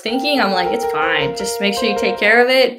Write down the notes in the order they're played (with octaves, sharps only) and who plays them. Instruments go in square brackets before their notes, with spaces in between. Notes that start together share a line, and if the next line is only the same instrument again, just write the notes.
[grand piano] A#4 [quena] G5
[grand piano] A4
A#4
A#4
C5
[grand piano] A#4 [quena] F5
[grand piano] A#4
C5
A#4
A#4